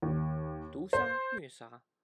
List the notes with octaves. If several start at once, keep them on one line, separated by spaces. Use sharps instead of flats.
D#2
C5